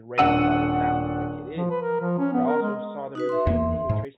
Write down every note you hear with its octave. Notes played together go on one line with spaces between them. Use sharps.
D#1 D4 F#5 E6 D#7
F3
B4
A#4
F3
C#4
B3
A#4
G#3
D#4 F#4 B4
E5 C6
E2 A#3
G#2